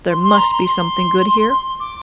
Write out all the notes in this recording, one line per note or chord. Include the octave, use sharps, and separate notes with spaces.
C6
C6
A#5
C6
D6